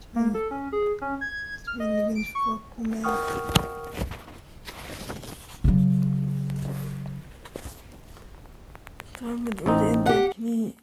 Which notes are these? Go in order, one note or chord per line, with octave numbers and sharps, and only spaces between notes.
A#3
A4
C#4
G#4
C#4
G#6
F6
D#5
D7
C#6
A#4 F#5 G5 C#6 D#6 F6
C#3 F#3
A1 C4 D#4
G4 F#5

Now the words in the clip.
wenn wenigen vorkomme. Tragen oder in der Knie